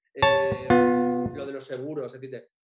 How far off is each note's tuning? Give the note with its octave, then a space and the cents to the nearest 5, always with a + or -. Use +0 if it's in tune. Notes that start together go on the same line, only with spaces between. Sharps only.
C#5 +0 A5 +0
B3 +0 F4 +25